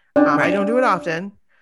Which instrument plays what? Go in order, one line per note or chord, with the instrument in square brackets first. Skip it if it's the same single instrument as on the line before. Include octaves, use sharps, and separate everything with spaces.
[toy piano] C#4 D4 [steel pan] D5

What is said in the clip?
Um, I don't do it often.